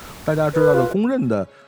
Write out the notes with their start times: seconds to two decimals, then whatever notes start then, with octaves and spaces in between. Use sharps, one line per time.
0.54 B4
0.74 F4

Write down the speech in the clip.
大家知道的、公认的，